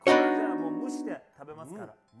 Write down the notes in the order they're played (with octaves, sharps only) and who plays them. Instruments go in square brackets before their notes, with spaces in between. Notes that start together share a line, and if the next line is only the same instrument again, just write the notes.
[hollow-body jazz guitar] B3 D4 D#4 F#4 C#5